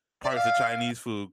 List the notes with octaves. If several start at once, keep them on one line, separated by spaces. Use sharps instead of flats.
D5
E5
F5